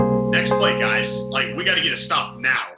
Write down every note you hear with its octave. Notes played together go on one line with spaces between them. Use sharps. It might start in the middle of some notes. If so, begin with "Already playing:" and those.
Already playing: C#2 C3 G3 A#3 G#4 C5
G#4 C5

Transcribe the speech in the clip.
next play, guys, like we got to get a stop now.